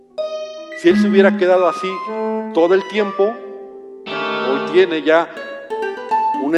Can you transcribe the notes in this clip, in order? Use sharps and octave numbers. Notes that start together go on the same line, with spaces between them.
D#5
B6
G#3
D#6
C6
A3
B5
B5
D5
D#2 A2 D#3 A3 C#4 G4
C#5
A4
G4
B4
A5
D4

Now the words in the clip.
Si él se hubiera quedado así todo el tiempo, hoy tiene ya una